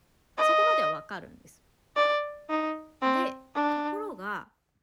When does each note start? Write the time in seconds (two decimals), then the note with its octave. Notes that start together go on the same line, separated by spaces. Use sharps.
0.38 D#5
1.96 D5
2.50 D#4
3.02 C4
3.55 D4